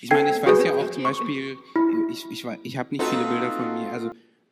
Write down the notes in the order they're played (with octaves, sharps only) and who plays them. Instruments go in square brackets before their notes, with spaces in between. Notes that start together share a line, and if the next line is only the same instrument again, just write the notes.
[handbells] C4 A4 G5 G#6 C7
F#4 G#4 B4 G6
C#6
E4
[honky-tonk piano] A3 F#4 A4 [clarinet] C4 [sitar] D#4 B4 [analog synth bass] F4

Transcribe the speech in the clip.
Ich meine, ich weiß ja auch zum okay. Beispiel, ich, ich, war- ich habe nicht viele Bilder von mir, also